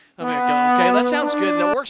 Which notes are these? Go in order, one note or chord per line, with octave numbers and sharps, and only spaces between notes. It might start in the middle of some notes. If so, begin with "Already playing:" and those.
B3
D4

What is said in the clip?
I mean, okay, that sounds good. That works